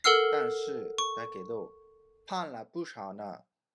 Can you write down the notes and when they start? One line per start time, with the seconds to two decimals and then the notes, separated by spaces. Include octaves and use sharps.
0.04 A4 A#4 F#5 E6 F6 C7
0.98 C#6